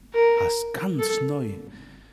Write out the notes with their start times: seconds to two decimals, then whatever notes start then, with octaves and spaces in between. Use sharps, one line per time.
0.14 A#4
0.99 A4